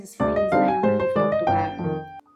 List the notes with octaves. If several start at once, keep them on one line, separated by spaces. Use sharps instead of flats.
D2 D5
D#5
D3 G3 C4 D#4 F5
G#5
G#2 C5
C5
D#3 G#3 D5
D#5
G1 G5
F2
D#3